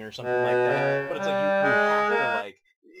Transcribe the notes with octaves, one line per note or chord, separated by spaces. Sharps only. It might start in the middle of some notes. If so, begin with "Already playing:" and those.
B2
B2
C#3
G3
G#3
A#3